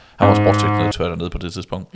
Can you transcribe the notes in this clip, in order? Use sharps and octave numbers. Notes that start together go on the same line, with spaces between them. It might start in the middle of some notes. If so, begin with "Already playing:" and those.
G#2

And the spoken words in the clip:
han var sportsdirektør dernede på det tidspunkt.